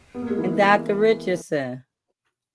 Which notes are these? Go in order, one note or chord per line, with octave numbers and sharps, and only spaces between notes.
B3
A#3
G#3
E3